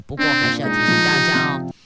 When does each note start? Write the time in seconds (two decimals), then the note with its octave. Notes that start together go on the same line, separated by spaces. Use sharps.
0.19 C4 D4
0.41 A#2
0.65 G#3 D#4
0.88 F3
1.12 G4
1.35 C3